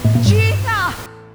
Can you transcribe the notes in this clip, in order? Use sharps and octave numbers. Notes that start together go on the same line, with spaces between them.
A2
A#2
G2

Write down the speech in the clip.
Jesus